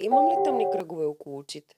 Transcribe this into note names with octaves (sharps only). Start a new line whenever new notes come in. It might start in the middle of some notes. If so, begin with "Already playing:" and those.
Already playing: A4
C#5 G5
F#5
G4
F#5
C#5